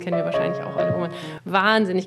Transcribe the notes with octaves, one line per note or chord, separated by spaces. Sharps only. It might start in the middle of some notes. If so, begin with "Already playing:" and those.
Already playing: F3
D5 E5
C#3 C#5 D#5
F3 C#5 D#5
D#3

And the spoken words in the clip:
kennen wir wahrscheinlich auch alle, wo man wahnsinnig